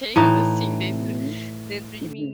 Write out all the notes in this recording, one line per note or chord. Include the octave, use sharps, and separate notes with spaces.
A2 E3 D#4